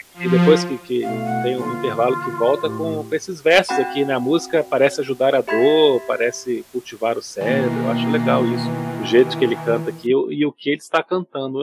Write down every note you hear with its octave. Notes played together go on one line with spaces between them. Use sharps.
F3
B2 A3 E4 F5
F#5
A#2 D3 E3 F4
A2 G4
C4 F#4 F#5 G5 B5
G4 E5 B5 C6 G#6 B6
B2 D#3 E3 A#3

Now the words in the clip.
E depois que, que, que tem um intervalo que volta com, com esses versos aqui, né? A música parece ajudar a dor, parece cultivar o cérebro. Eu acho legal isso. O jeito que ele canta aqui e o que ele está cantando.